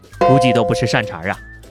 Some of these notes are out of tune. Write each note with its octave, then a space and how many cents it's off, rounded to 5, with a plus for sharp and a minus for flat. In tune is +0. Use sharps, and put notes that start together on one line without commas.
C5 -35 F5 +0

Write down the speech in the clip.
估计都不是善茬啊！